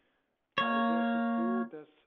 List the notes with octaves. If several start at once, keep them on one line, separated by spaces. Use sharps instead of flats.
A#3 C#5